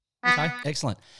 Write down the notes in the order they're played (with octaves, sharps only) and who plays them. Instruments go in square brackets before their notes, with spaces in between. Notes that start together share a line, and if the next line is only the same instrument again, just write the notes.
[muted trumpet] B3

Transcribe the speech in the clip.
Okay, excellent.